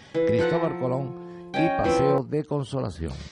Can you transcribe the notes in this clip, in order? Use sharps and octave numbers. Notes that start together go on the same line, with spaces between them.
E3
F3 A4 F#5 A#5
C#4 D#5 G5
E3 F3 C4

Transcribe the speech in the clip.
Cristóbal Colón y Paseo de Consolación.